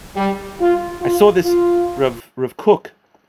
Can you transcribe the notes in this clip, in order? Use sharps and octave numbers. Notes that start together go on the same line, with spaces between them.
G3
F4
F4
F4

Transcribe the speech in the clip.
I saw this Rav Rav Kook